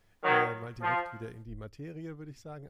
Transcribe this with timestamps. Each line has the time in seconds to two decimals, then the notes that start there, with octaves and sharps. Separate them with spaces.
0.23 D#3 F#3
0.82 F3